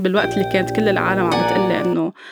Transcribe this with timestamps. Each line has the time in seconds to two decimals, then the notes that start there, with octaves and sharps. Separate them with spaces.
0.17 A#1 G4 D5 G5
1.31 D5 F#5 G#5 A#5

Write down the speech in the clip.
بالوقت اللي كانت كل العالم عم بتقلي إنه